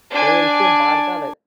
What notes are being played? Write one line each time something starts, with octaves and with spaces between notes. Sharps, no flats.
D4 G#5